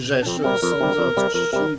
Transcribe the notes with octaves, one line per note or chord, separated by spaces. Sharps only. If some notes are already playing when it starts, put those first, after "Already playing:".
D4
F2 C4
C3 G3 A#4
F2 A#4
C3 G3
F2
C3 G3
F2 A#4
C3 G3 A#4